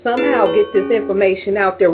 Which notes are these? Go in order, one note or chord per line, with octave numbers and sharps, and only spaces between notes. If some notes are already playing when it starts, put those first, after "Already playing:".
A#3 E4 G#4 B4
C#5
C#4 G#4